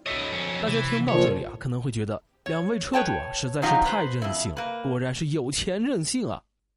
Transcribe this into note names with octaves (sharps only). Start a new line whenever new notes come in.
E4 F#4 A4 C#5 D#5
F2 C#4
C3 E3
A#2 F3 C#5
C#5
B4 C#5 G5 A5
D#3 F3 F#3 D#4 F4 G4
B4 C5
F2 E4
A#3 B4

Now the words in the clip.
大家听到这里啊，可能会觉得两位车主啊实在是太任性了，果然是有钱任性啊。